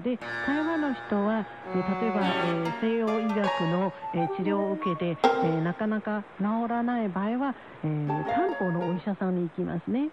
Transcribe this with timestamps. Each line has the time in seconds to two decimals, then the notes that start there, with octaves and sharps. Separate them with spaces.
0.21 A#2
1.66 F#3
2.21 A2 G3 C#4
2.65 A#3
3.07 G#4 D5 F5 D6
3.29 A3
3.44 C#5 G#5 A#5
4.02 A5
4.17 G5
4.28 G4
4.44 D#4
4.57 D#5
4.81 C#6
5.24 C4 A#4
8.07 C#4 G4 A5
8.25 C#4 A#4 F5
8.49 C#5 A#5
8.81 A#4 A#5